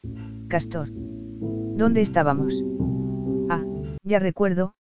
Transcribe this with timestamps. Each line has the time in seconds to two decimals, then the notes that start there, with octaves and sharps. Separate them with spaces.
0.04 A1
0.49 A2 E3 B3 E4
0.96 A1
1.41 A2 E3 B3 E4
1.87 C2
2.34 B2 G3 C4 G4
2.80 C2
3.26 B2 G3 C4 G4
3.71 D2